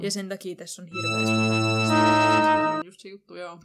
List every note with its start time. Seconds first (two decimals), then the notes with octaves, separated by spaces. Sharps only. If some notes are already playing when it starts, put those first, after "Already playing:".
0.94 A2 E6
1.89 D#4